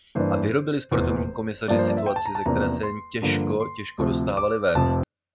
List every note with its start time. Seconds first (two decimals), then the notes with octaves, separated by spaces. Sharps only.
0.15 G2 E3 A#3 D4 C5
0.92 F1 E2 E3 C5
1.68 G2 F3 A#3 D4 D5
1.79 C5
1.88 D5
1.97 E5
2.06 G5
2.16 A5
2.26 A#5
2.35 A5
2.46 E2 C3 F3 A#3 D4 A#5
2.83 C6
3.22 G2 D3 F3 A#3
3.60 C6
3.98 D2 C3 F3
4.37 D6
4.75 F1 F2 C3 F3 C4 A5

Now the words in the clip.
A vyrobili sportovní komisaři situaci, ze které se jen těžko, těžko dostávali ven,